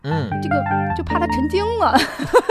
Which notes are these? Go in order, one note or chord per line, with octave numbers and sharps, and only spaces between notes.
G2 A5
D3 G3 G5
G2 F5
A5
D3 G3 G5
E2 A5
E3 A3 D4 A#5
E2 A#5